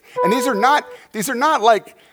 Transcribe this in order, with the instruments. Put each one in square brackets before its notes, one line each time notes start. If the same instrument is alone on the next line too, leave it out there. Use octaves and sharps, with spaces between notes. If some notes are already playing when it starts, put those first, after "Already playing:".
[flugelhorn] B4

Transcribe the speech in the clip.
And these are not, these are not like